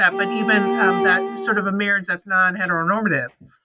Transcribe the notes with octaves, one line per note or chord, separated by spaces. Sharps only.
A#3 G4